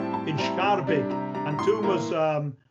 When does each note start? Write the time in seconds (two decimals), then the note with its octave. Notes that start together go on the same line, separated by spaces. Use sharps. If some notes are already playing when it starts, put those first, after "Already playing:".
Already playing: A2 G3 C4 E4 G5 A5
0.14 A2 A5
0.38 G3 C4 E4 A#5
0.62 C3
0.87 G3 D4
1.10 C3 A#5
1.35 G3 D4 A#5
1.51 A#5
1.59 A2 C6
1.83 E3 A#3 E4 A#5